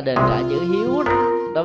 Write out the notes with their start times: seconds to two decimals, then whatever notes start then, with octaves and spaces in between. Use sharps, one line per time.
0.16 C2 C3 G#3 F4
1.06 B3 C4 A#4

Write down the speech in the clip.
đền trả chữ hiếu đó đối